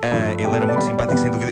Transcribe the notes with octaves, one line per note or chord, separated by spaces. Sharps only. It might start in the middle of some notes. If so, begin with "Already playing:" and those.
Already playing: A4
G2 F3 A3
B2 A3 G4
A4
B4
D5
B2 G3 B5
D5
D5
E2 B2 G3 B4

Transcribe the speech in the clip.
Ah, ele era muito simpático, sem dúvida.